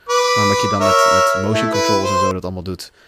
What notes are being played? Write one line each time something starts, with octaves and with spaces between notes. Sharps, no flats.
B4 D6
A#4 C#5 E5
A3 E4
E4 B4
C5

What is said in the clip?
Maar wat je dan met, met motion controls en zo dat allemaal doet,